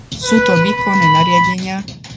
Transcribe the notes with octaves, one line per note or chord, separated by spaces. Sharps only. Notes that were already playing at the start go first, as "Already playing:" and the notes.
B4
B5